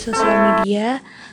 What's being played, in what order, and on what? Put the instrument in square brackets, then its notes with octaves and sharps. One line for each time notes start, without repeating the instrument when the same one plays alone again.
[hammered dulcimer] A4
C4
A3
E4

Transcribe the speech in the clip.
sosial media,